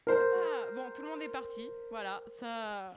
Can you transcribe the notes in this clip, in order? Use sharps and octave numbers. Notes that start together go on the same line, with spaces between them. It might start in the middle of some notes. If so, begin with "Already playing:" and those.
A#4 C5